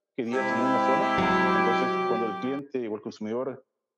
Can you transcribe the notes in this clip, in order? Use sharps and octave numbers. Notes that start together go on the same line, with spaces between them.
C3 G#3 E4 G4
F#3